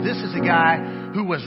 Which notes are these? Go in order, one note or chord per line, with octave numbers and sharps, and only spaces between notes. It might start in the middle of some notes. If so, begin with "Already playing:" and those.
Already playing: B2 F#3 A#3 C#4
B2 F#3 A#3 C#4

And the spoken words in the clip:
This is a guy who was